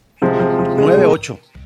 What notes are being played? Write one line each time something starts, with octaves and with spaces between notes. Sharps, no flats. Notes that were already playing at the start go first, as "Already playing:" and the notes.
C3 F3 G#3
F3
F3
G#3
B2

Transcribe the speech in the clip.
9-8.